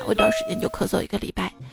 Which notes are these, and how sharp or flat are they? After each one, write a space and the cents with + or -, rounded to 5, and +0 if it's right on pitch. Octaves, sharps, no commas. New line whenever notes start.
E5 -45